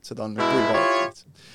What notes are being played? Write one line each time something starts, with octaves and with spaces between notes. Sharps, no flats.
B2 G#3 E4
E4 F4 G4 C#5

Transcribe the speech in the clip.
et seda on nagu pull vaadata lihtsalt.